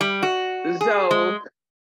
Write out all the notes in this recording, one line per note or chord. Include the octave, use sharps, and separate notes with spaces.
G3
F#4
G#4
G#3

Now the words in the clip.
So